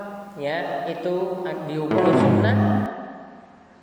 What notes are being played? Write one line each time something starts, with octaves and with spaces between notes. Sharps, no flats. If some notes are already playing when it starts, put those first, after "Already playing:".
A2
F#3
E3
C3
G#2